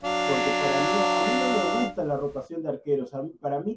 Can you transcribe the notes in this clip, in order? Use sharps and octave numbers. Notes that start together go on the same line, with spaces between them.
F#3 D4 F5